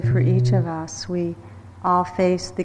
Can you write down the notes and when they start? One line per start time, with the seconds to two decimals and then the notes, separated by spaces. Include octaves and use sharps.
0.04 A#2
0.11 B2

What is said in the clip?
for each of us, we all face the